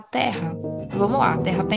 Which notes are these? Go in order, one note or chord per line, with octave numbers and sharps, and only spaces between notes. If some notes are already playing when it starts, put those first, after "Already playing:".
G#2
D#3 A#3 D#4 A#4
G#2
D#3 A#3 D#4 A#4
C#2
B2 G3 A#3
C#2
B2 G3 A#3
E2
D#3 G3 B3